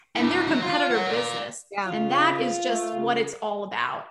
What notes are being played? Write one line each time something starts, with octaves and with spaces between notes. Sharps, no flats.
D4 E4
F#3 F#4
F4
C#5 F#5
A#4 D5
C#3 F4
A3
C#3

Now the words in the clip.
and they're a competitor business. Yeah. And that is just what it's all about.